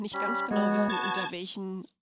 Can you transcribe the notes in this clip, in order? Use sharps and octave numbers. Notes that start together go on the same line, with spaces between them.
G3 C#4 B5
G#3 B3 F#4 C#5
A5 G#6